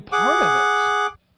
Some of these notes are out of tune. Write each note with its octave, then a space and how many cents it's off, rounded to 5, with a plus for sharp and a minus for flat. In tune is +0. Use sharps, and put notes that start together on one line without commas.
G#4 +0 F#5 +0 D6 +5